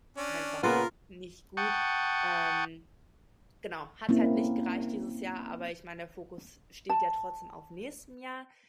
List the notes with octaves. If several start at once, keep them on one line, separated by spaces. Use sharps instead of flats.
C#4 D4
A#2 C#3 B3 F4 A#4
F#5 G5 A5 C#6 D#6
A#3 C4 C#4 E4
A5